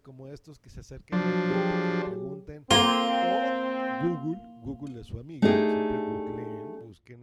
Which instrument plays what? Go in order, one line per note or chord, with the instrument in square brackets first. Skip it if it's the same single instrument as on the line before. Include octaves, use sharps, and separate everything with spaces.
[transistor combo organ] F3 D4 [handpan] F#3
[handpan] G4 G#4
[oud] A#3 [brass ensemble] C4 [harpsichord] F4
[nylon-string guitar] A3 D4 D#4 G4 G#4